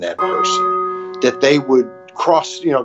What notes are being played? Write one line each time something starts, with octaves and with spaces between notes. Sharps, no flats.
F#3 C6 D#6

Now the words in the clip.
that person, that they would cross, you know,